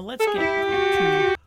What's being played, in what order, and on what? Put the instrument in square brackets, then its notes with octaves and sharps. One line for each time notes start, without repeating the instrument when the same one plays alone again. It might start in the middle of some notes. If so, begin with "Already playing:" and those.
[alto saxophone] A4
G#4
[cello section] E4 [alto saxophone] G4
[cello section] F#4